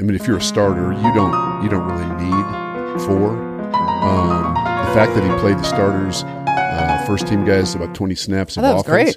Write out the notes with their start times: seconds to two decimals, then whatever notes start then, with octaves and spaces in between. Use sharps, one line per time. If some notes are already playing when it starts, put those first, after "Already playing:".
0.20 G#3
0.40 G#3
0.62 C#2
0.83 B2
1.04 C#3 A#5
1.18 C#6
1.26 F3
1.33 D#6
1.47 F3
1.68 G#3
1.89 F4
2.10 F3
2.32 F4 C#6
2.53 F4
2.75 B3
2.95 F3
3.16 F3
3.38 B3
3.59 G#3
3.74 B5
3.80 F2
3.88 A#5
4.02 G#3 B5
4.17 C#6
4.24 F2
4.30 D#6
4.44 A#2 C#6
4.56 A#5
4.66 F4 F5
4.77 C#5
4.87 A#2 B4
5.00 A#4
5.08 A#2
5.16 B4
5.29 F3 C#5
5.51 C#3
5.64 D#5
5.72 A#3 F5
5.93 F3
6.15 C#3
6.36 C#3
6.47 G#5
6.56 C#4 F#5
6.78 C#3 F#5
6.89 G#5
6.99 B3
7.20 F3
7.42 F3
7.63 F3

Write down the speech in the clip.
I mean, if you're a starter, you don't you don't really need four. Um, the fact that he played the starters, uh, first team guys about 20 snaps I of thought it was offense.